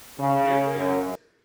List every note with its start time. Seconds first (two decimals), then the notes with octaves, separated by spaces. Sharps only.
0.19 C#3
0.76 F#2